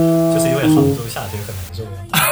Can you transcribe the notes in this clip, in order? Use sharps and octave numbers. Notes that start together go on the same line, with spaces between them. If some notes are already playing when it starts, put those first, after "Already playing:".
Already playing: E3
D#3
C#3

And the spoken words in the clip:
就是因为杭州夏天很难受 呀。